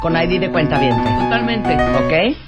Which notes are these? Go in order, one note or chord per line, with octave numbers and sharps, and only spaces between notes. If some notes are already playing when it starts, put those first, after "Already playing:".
Already playing: A5
B2
B2
B2
B2 G#5
A5
B2
A5
B2 G#5
B2
B2 F#5
D#5
B2
C#5